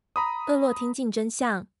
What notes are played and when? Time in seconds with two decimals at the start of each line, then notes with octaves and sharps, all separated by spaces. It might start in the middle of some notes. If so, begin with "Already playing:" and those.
0.16 A#5 B5 D#6